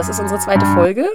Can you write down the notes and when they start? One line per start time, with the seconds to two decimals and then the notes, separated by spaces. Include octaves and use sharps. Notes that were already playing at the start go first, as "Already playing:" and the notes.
Already playing: F#2
0.56 G2